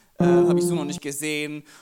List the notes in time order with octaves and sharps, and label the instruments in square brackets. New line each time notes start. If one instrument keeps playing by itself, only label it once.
[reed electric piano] F3